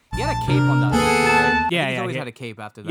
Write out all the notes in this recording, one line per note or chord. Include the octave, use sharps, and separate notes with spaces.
A#1 A5
C3 D4 A#4
D#2 A#3 B3 G#4 A4 F#5
A5